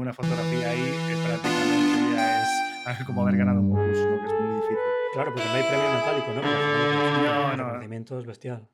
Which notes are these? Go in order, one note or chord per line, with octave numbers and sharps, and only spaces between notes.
E3
B3 D4 F4
G5
G2
G#4
A4
B4
E4
G#4
D3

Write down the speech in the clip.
una fotografía ahí eh, prácticamente ya es como haber ganado un concurso, ¿no? que es muy difícil. Claro, porque no hay premio metálico, ¿no? Pero al final lo que dices, no, el no, reconocimiento es bestial.